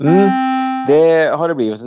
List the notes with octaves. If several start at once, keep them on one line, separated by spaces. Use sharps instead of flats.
C4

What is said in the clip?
Mm, det har det blivit.